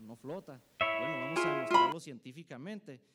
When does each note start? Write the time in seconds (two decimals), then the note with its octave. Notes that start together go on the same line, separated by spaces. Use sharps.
0.81 E4 C#5 E5
1.36 F4 G#4
1.70 F4 B5